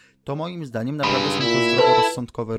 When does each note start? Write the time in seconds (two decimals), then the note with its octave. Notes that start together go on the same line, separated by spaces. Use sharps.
1.04 G2 C#3 G#3 B5
1.41 A#2 E4
1.78 A4 B4